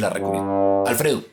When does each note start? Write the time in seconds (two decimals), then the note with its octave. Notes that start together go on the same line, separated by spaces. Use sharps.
0.18 G2